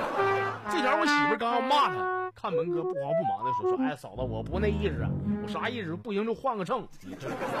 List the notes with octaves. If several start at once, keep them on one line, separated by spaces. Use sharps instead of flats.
G4
G#3
D4
C4
F#4
B4
F4
F#4
C#5
E5
G5
B5
F#4
C4
A1
D#2
F#1
G#3
G#2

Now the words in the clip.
”这前我媳妇儿刚要骂他，看门哥不慌不忙的说：“说哎嫂子，我不那意思，我啥意思？不行就换个秤。